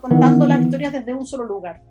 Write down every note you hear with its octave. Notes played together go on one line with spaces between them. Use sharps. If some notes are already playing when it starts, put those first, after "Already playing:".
D#3 E3 B3